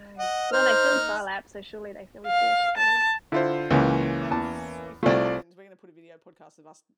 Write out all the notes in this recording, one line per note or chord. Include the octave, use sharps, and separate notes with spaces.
D#5 F#5
D#4 C5 F6
F5
A5
D3 E4 F4 C5
C#2 E3 A#3 C#4
E2 A5
C2 A3 F4 D5